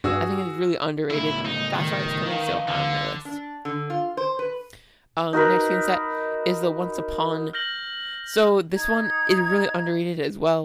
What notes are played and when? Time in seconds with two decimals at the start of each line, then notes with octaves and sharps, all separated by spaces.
0.04 G2 F#4 G#4 E6
1.10 C#2 A2 E4
1.45 D#4
1.75 D#3
2.26 B4 F5
2.68 D3
3.25 D4
3.65 D3
3.90 F4
4.17 C5
4.39 B4
5.33 D#4 F#4 A#4 B4
7.53 F6 G6 A#6 F#7 G7
8.76 D#4 D#5 A#5 G#6